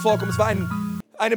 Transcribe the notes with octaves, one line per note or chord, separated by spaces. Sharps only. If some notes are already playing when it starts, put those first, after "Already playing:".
Already playing: F3 C#6 F6
A#2 G#6
F#6
F#2 C#6 F6
F3
F6
G#3 B5 D#6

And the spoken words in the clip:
vorkommt. Es war ein, eine